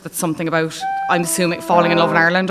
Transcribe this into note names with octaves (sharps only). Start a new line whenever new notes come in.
G5
E4
C3 G#3 D#4